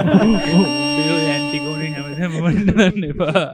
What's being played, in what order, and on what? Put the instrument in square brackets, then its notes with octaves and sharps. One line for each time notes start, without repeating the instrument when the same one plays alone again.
[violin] D4 F7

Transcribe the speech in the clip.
උබේ ඇන්ටිකෝනේ හැමතම මටන්න එපා.